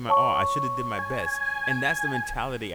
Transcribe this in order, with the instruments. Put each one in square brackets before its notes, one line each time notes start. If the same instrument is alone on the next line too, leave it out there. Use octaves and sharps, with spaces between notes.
[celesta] C#5 A5 C#6
[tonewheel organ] G#5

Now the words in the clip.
my all. I should have did my best. And that's the mentality